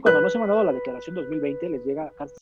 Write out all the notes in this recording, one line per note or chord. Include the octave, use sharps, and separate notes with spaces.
B4 F#6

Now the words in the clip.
cuando no se ha mandado la declaración 2020, les llega cartas